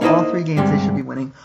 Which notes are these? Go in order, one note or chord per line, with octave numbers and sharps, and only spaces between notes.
A#3 D#4 E4 G#4 C5 D#5
D2 G2 C3 G3 G#3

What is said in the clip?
All three games they should be winning.